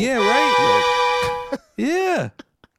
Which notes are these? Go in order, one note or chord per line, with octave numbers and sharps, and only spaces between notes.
B4 G#5 D6 G6 A#6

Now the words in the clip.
Yeah, right. He old. Yeah.